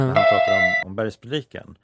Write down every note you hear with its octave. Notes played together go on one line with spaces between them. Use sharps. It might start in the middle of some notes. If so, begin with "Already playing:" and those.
E5 F5
B6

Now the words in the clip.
När han pratar om, om bergspredikan.